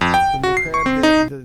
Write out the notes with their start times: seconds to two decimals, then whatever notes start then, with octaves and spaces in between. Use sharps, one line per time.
0.01 F2
0.14 G5
0.43 F#4
0.57 C7
0.74 C#6
0.86 C4
1.03 D#4